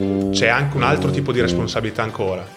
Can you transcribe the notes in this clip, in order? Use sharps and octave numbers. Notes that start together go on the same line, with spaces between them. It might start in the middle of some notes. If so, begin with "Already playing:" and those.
Already playing: G2
F#2
F2